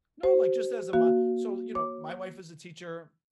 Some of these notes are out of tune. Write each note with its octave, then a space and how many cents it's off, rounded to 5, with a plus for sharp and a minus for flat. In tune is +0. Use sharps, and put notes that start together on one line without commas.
F#4 +40 C5 +0
A#3 +20 F#4 +0 F5 -25
C#5 -10 D6 +0